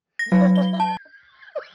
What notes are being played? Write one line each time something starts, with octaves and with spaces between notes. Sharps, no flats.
A#6
F#3
G7
A5